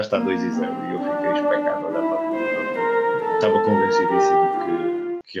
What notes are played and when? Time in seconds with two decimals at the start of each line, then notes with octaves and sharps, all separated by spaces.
0.13 A#3
0.57 C4
1.01 D4
1.91 E4
2.35 C5
2.79 A#4
3.23 A4
3.68 A#4
4.13 G4
4.57 F4